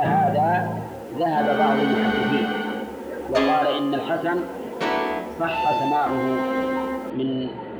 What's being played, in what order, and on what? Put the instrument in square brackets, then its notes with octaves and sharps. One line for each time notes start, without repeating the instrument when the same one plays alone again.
[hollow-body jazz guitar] A2 E3 G3 D#4 E4
[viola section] G#3 A3 B3 D4 F#5 G5
[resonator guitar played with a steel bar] C#4 G#4 C5 D5 D#5
F#3 A3 B3 D4 E4
[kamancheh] A5
C4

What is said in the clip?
هذا ذهب بعض المحدثين وقال إن الحسن صح سماعه من